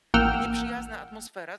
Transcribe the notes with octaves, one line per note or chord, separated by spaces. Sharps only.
A1 A#3 F#5 G5 E6 F6